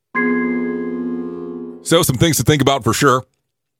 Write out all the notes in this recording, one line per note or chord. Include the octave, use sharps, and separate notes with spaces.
F2 B3 G#4 C6 G#6 C7